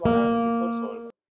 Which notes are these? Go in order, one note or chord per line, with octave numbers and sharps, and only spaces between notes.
A#3